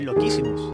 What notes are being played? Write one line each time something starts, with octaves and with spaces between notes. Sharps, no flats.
G4
D#2 G#4